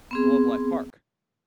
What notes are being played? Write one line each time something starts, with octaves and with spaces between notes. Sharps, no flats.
B3 C4 G#4